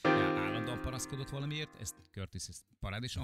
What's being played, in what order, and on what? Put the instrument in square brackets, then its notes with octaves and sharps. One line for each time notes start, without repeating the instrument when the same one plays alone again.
[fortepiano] D#3 C4 F4 G4